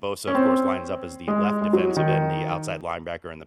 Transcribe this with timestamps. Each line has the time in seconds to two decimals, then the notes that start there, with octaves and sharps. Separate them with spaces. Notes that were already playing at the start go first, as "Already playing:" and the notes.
0.27 C#4
0.35 C4
1.28 G#3
1.61 G#3
1.73 F#3
1.97 D#3